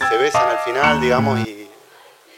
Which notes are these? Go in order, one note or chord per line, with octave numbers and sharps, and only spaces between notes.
G5 E6 G#6 A6
D#5 F5 A5 D6 D#6
D#2 A#5 C#6 F#6 C#7 E7
A2